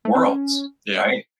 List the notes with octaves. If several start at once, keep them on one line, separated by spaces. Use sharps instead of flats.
A3
C4
C#4